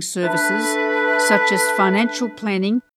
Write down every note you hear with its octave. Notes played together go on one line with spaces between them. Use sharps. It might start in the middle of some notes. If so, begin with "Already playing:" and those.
A3 D4 B4